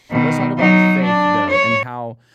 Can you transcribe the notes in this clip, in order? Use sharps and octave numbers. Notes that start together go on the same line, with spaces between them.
B2 D#3
F#3 D#4
D4
C#5